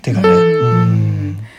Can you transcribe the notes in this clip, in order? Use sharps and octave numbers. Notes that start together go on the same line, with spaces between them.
A4